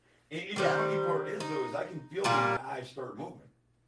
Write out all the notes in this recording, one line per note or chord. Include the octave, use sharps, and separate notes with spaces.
D#3 G3 C4
D#4
A#2 G3 A#3 F4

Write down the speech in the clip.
And, and Yeah. the funny part is, though, is I can feel when my eyes start moving.